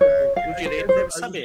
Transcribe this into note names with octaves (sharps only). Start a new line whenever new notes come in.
C#5
F5
C5
C5